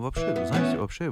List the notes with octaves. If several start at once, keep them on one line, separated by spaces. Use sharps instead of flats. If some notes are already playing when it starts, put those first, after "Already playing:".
E3
B3
E3 B3 C#4